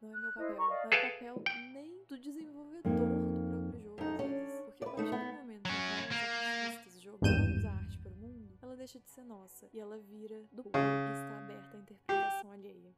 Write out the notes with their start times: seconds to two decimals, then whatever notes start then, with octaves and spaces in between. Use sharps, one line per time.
0.13 F#6
0.38 E4 C5 D#5
0.57 A#4 A#5 C#6
0.70 D5 D#5 F5
0.92 G#4 A4 B4 E5 F5 G5
1.46 G5
2.85 F2 A#3 D#4
3.98 F2 D#4
4.19 C#4 D4
4.82 B4 D5
4.97 A3 D#4
5.12 B3
5.65 F#3 C#4
6.12 A#3
7.22 G#1 E2 G2 G6 D#7 E7
10.74 C#3
12.09 G4